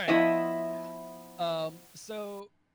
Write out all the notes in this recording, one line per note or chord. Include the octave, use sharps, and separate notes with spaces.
F3 B3 E4 D#5 E5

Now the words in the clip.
right. Um, so,